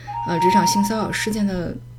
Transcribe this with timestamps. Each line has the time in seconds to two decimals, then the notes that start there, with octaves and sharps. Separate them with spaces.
0.07 G#5
0.13 A#5